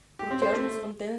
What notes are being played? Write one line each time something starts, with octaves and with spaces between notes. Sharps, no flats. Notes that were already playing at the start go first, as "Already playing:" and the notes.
G4
C4
C5
A3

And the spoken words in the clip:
протяжно звънтене